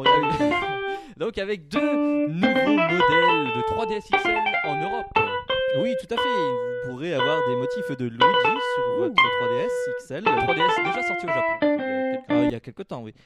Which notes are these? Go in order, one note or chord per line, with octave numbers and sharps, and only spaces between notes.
B4 B5
A4 A5
D4 D5
F4 F5
G4 G5
D4 D5
C4 C5
C4 C5
D4 D5
E4 E5
F4 F5
B4 B5
B4 B5
B5
A4 A5
A4 A5
G4 G5
F4 F5
A5
G5
F5
G4 G5
A4 A5
B4 B5
C5 C6
B4 B5
B4 B5
B4 B5
B4 B5
A4 A5
B4 B5
C6
B4 B5
A4 A5
G4 G5
G4 G5
B4 B5
A4 A5
F4 F5
G4 G5
F4 F5
E4 E5
D4 D5
C4 C5
D4 D5